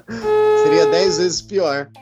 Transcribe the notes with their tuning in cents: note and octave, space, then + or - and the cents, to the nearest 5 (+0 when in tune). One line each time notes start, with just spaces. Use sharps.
G#4 +45